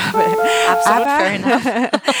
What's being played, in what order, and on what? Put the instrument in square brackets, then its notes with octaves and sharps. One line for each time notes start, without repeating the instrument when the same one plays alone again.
[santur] A4
F5
G#5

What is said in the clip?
habe. Absolut aber, fair enough.